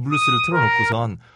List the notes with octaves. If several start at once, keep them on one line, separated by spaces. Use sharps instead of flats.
D#6
A#4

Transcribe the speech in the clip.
Blues를 틀어놓고선